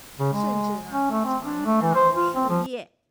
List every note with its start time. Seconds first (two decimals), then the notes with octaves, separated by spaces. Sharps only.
0.20 C#3
0.33 G#3
0.91 C#4
1.10 A3
1.25 C4
1.43 D4
1.66 A3
1.82 E3
1.95 C5
2.16 F4
2.35 C4
2.49 F3